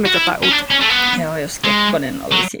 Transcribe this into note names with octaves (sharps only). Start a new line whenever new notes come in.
F#4
E4
C#4
D4
C#4
A3
B3
G#3
F#3